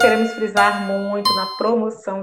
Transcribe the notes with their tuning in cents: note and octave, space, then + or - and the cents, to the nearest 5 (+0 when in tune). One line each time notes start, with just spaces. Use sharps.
F5 +35
F5 +25
C6 -20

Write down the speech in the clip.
queremos frisar muito na promoção